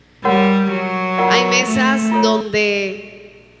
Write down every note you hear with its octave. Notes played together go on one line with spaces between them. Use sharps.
G3 F#4 A#4 C#5 F#5
F#3
F4 A#4 D5 F#5
A3
F4 A4 C#5